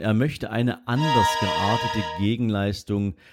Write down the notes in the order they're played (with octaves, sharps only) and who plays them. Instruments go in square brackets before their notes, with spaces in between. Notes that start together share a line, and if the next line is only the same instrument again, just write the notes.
[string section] A#4 D#5 A#5 B5 G#6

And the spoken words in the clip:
er möchte eine anders geartete Gegenleistung